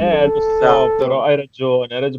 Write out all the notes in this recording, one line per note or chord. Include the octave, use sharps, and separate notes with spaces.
A4